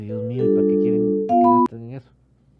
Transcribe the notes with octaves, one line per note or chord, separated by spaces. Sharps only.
B4
G4
G3 D4 F4 A4
B3 F4 F5
B5